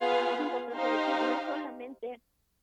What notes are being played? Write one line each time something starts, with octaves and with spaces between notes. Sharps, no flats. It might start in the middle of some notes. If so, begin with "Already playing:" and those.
Already playing: B3 F4 G#4 B4 F5
D#4 G4 C5 F5